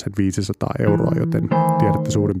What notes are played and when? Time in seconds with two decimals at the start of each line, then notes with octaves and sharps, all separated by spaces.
0.87 E3
1.51 D#3 E3 A3 C5